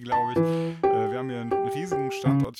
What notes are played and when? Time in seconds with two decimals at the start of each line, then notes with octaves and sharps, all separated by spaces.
0.12 A5
0.36 E3
0.83 G4
1.51 G4
1.91 G4
2.26 C#3